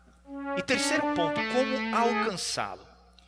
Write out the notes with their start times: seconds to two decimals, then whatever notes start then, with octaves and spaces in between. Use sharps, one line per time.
0.27 C#4
0.74 C#4 D4
1.37 A3
2.00 G#4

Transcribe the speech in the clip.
E terceiro ponto, como alcançá-lo?